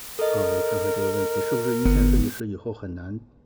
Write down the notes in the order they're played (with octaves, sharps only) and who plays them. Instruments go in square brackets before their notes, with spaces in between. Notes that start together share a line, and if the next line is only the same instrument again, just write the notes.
[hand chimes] A4 D#5 [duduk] A#4
[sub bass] G1 [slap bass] B3